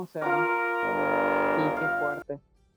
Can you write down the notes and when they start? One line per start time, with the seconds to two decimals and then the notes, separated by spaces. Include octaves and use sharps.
0.22 F4 A#4 A#5 D6
0.84 G1
1.77 F5